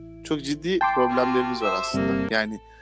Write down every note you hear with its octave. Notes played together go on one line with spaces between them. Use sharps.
G5 A5 C6 D6
F4 F#4
C5 E5
G1 C3 G3 A#3